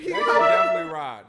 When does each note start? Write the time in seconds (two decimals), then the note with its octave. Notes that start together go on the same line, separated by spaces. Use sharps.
0.14 B5
0.20 D5
0.26 A#4
0.32 D5
0.39 E5